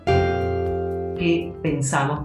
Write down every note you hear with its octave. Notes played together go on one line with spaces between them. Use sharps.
F2 G4 F5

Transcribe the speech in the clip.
eh, que pensamos